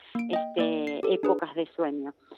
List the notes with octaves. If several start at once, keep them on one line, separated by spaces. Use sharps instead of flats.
A#3 D7
D#5 G5
A#3 D5
C7
G4 A4
D4 G#4 B4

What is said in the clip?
este, épocas de sueño.